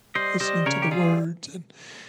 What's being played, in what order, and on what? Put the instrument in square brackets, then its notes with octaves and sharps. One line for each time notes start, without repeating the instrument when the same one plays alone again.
[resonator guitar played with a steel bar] G3 [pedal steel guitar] C5 D#5
[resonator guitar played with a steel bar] G3 [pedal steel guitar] C5 D#5
[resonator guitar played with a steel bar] C#3 [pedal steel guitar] A#4 C#5
[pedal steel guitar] G4
[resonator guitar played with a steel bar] G3 [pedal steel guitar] F4 G#4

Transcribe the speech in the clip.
listening to the words, and